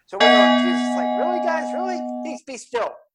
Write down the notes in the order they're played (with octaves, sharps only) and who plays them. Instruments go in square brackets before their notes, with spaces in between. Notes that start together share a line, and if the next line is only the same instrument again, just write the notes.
[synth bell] B3 D#5 F#5 G#5